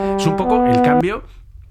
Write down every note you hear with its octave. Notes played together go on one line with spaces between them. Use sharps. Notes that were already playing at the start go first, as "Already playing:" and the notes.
Already playing: G3
B3